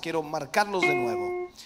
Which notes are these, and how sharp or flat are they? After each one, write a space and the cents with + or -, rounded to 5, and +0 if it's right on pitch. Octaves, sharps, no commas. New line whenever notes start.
F4 +45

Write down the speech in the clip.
Quiero marcarlos de nuevo.